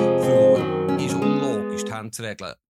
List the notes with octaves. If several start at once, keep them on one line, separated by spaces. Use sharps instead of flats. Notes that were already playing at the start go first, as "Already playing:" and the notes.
Already playing: F2 C3 F3 G#3
C4
F#2 D#3 F#3
C#4
D4
C#4
G#3 B3